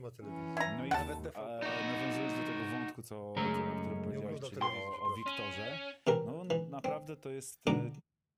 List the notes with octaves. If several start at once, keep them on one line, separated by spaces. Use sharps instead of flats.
E3 C#4
E4 A#5
D#2 F#5 A5
D#4 F#4
F#2 C#3 G#3 A3 C#5 A#5
C6
C#4
C3 E3 A#4
E3
C4
B1 D3 A#5 C#6 D6